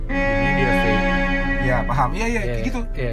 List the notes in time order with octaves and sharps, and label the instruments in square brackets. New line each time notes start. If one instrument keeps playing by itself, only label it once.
[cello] F#3 C#4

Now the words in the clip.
Jadinya dia fake ya paham iya iya kayak gitu iya.